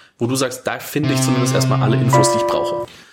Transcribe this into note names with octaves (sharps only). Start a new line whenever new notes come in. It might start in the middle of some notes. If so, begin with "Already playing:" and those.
C3
F4 D5 B5